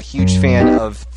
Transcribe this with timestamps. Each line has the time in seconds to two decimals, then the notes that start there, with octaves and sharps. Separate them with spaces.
0.18 F#2
0.60 B3 D#4 G4